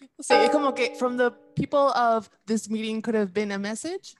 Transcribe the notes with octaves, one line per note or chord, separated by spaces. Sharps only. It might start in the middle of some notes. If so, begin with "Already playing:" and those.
D4 A4 B4 C#5 D5 G#5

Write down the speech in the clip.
Sí, es como que from the people of this meeting could have been a message.